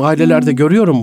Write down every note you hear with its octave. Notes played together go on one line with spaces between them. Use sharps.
B3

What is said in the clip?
ailelerde görüyorum